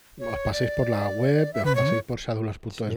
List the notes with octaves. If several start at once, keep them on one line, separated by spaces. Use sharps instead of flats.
C#5
D5
E5
B4
C#5